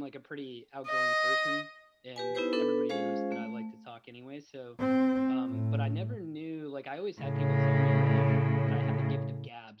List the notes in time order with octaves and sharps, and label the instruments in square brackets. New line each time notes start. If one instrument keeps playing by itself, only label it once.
[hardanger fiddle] D#5
[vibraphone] G4 B4 G#5
B3 D#4 E4 G4 B4 C5
B3 D4 A4 B4
G#3 C#4 F4 G#4 C5 F5
A3
[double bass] C4
A2
[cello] A2 C#3